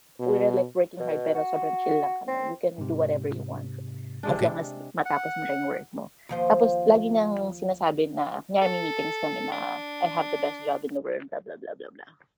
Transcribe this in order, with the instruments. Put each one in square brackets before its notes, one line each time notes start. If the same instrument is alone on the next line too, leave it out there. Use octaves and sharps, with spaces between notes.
[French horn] B2
[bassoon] B2
F#4
C4
[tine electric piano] G#2 C3
[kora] C3 G#3 D4
[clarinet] F#5
[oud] D#2 F3 C5
[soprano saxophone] A4
D4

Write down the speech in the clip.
we're like working hard, pero sobrang chill lang kami. You can do whatever you want. As Okay. long as matapos mo lang yung work mo. Tapos, lagi niyang sinasabi na, kunyari may meetings kami na, I have the best job in the world, blah, blah, blah, blah, blah.